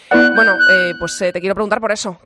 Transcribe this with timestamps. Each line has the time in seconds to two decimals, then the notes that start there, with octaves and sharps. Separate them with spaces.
0.11 B3 E4 B4 D5 F#5 F#6
0.35 G6
0.59 F#6